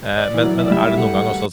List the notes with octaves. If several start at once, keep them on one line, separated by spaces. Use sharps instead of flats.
D5
E3
F#3
E5
D5
G3 E5
A3 F#5
A3